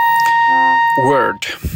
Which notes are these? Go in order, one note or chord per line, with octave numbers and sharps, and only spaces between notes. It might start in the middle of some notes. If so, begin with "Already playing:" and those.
Already playing: A#5
C4 F4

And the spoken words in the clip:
Word.